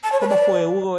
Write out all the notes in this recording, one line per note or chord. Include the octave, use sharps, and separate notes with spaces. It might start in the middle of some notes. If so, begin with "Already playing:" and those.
A5
C#5
B4
D5